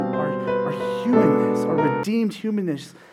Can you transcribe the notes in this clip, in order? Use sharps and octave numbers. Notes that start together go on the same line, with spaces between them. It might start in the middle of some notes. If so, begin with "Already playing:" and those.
Already playing: B2 G3 C4 F5
C5
B4
B4
B2 G#3 B3 D4 A4
A#4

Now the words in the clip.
our, our humanness, our redeemed humanness,